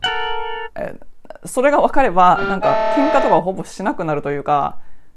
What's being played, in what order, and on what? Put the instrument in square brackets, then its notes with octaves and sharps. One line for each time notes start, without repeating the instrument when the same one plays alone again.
[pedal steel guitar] A4 A#4 F#5
[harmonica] G3 F6
D#5 E5 A5